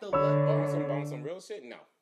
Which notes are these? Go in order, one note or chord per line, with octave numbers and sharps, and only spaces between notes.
D3 C#5 B5 E6